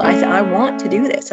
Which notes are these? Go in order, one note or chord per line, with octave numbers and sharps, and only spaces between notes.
A3 C#4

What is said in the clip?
I said, I want to do this.